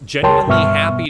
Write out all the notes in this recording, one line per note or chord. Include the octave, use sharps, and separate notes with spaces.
C#2 A#4 C#5 G5 A5 C6
G2 B2 B3 E5 C#6 F6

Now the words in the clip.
genuinely happy